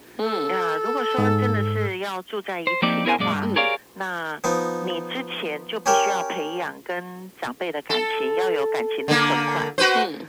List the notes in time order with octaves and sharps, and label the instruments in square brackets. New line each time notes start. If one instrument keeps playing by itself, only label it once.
[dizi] A4
[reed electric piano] G#2
[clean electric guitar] C5
F3 A#3 C4 D#4 G4 D5
B3 E4 A#4 C5 G#5
F#2 A#2 G#3 D5
G2
G4 G#4 A#4 C#5 D5 F5
[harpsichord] F3 B3 D#4
C#4 G4 A#4
[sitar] A4
D3 A#3
F#4 B4 C5